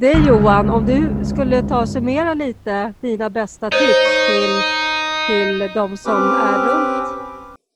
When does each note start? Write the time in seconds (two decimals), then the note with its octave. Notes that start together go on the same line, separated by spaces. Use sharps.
0.14 G1 C#2
3.72 D#4 C5 C#5 D#5
4.05 C#5 C#6
6.05 C4 C#4 G4 B4 D6